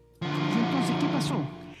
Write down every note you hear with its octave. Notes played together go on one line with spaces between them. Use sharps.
D3 F3